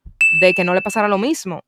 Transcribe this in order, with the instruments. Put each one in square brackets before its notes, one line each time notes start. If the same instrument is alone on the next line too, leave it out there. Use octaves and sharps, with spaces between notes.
[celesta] E7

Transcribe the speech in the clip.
de que no le pasara lo mismo.